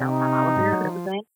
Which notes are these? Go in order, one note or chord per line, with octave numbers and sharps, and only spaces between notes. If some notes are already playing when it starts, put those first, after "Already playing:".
Already playing: C3
D#4
G#2
F#3
D#3
F3